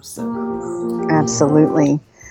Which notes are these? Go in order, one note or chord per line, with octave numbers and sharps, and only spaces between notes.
A#3
G4
F3
F3
A#3
G4
A#2
A#2
C4
G4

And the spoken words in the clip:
So Absolutely.